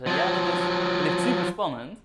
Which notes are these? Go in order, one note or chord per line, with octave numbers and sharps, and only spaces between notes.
F3 F#3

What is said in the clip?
En ja, dat is wellicht super spannend.